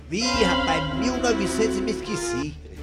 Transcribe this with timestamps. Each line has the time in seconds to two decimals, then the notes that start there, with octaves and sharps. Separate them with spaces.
0.21 C4 C#4 C5 F5 B5 C6
0.89 F3 C4 E4 F#4
2.04 F4 G#4 A#4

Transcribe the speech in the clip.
Ih, rapaz, 1900 e me esqueci.